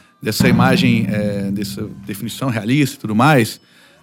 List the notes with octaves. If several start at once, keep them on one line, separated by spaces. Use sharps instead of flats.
F1 A#2 F3 G3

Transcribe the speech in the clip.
dessa imagem, é, dessa definição realista e tudo mais,